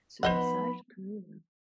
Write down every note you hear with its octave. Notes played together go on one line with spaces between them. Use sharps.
F3 B3 D#4 C5 D#5 F#5 B5